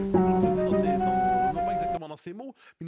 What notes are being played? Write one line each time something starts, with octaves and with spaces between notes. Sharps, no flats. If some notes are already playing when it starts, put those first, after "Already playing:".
Already playing: G3
F#3 F#5 G#5
F#3 F5
D#5
G3 D#5
F5
F#5
F5